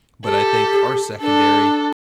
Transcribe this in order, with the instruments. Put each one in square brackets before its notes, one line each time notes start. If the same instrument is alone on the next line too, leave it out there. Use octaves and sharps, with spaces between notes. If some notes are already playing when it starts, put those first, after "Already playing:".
[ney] G4 [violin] A4
[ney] D4 [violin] A4